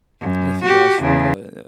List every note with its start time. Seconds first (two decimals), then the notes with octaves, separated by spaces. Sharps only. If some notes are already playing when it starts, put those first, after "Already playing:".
0.21 F#2
0.64 F#4 G4
1.01 E2 C#3